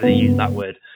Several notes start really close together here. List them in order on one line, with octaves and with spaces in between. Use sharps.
B3 C#3 G2 A#3